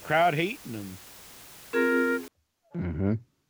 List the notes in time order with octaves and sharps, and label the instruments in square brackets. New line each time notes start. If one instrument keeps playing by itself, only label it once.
[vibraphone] C4 F4 G#4 [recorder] A#4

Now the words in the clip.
crowd hating him. Mm-hmm.